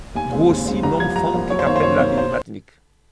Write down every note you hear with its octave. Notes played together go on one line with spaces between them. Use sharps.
D#2 G#5
C#3 G#3 C4
D#2
C#3 G#3 C4
C2 A#5
C3 F3 A#3 G#6
C2 A#5
C3 F3 A#3
F#2 C#5
C5
D#3 A#3 C#5
C5
F#2 C#5
D#3 A#3 C5
C5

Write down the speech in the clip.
grossis nomme femmes qui de la vie au Martinique.